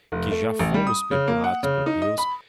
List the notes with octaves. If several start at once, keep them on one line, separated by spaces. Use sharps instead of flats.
F1
A3
A1
G3
D#6
C#3
A#3
F#5
C#3
D#4
D#5
B5